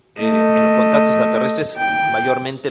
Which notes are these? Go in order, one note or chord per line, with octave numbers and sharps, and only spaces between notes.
A3 D#5
G5